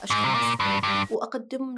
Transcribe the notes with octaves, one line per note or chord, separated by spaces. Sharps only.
G#2
C3
A#2
G2
G2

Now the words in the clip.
أشخاص وأقدم